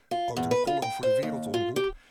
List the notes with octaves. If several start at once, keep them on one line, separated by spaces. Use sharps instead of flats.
F4
E2
B4
F4
G5
C5
D#2
F4
G4